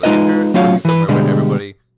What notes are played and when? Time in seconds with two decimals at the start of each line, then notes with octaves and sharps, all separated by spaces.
0.03 G#3 D#4 F4 B4 D#5
0.54 F#3 A3 C#4 F4 C#5 F5
0.85 E3 B4
1.08 B2 D3 G3 G#3